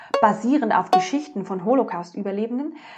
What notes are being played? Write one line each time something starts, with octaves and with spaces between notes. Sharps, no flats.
C#5
F#4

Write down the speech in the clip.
basierend auf Geschichten von Holocaust-Überlebenden,